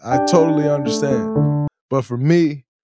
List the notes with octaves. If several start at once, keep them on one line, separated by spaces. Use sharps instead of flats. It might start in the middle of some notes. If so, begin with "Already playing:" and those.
D4 G4 G5
D4
D4
A3
A3
D3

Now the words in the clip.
I totally understand. But for me,